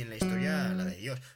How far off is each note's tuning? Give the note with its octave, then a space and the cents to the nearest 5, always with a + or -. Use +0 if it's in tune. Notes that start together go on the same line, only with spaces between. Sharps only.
F#3 +0